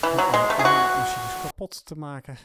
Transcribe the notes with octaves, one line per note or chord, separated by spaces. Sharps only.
E3
F#3
G#3
A3
G#4
F#4